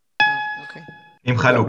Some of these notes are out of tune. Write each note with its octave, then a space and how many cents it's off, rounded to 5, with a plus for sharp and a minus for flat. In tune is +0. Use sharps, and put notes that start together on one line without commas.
G#5 +30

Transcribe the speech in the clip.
אה, אוקיי. עם חלוק.